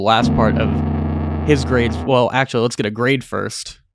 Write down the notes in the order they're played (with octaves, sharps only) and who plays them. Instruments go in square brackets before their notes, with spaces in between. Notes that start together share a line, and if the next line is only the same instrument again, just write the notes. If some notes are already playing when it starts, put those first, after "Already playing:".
[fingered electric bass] E2 D3 A3 B3